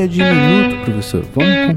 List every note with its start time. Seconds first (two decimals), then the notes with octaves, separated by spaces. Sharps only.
0.21 C#4
0.31 B3
1.41 C#4